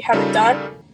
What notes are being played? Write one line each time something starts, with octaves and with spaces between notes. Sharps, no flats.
C#3 G3 D#4 F4 A4 A#4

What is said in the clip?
had it done.